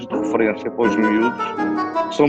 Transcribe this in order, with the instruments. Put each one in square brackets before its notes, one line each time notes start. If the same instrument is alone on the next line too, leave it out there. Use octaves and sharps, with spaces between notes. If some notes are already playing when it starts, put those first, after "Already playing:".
Already playing: [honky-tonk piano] F#3 C4
F#3 A3 C4 D#4 G#4
[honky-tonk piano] G3 A#3 D#4 [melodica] B4
[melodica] B4
A#4
A4
[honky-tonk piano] G3 A#3 D#4 [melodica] G#4
[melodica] F#4
E4